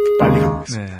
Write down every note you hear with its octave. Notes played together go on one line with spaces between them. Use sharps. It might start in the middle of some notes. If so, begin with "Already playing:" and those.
Already playing: G#4
D#2 C#3 G#3